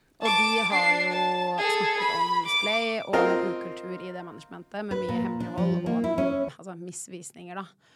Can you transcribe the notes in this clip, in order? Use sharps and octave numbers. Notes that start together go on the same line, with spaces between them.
A5 D6
D4 C7
A5
G#4 A4
B5
D6
C4 F4 A#4 D#5 F5
B4
A#2
D4
F3
A#3
E4
C#4